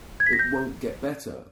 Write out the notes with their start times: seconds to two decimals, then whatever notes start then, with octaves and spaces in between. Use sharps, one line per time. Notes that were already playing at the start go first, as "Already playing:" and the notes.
0.20 G#6
0.27 B6
0.33 A#6
0.39 G6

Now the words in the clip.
it won't get better.